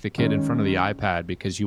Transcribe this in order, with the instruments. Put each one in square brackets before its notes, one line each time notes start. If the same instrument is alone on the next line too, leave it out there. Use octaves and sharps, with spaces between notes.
[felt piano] D#3 G#3 C#4